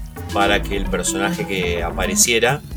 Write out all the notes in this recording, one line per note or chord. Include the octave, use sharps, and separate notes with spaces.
F2
E4
G#1
D#1
F#3
E4
F3
E3
D#2
C#2
F1
G#3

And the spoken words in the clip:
para que el personaje que apareciera